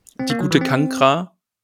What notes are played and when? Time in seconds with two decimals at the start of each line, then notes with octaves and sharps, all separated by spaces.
0.19 C4
0.30 A#3
0.40 F#3
0.51 E3
0.61 C4